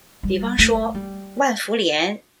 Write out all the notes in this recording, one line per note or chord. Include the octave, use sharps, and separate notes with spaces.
G3
A3
G3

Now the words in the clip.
比方说《万福莲》